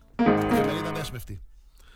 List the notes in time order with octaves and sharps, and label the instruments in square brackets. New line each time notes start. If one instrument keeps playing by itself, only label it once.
[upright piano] A#3
G#1 G#2 D#3 G#3
A#3
G#3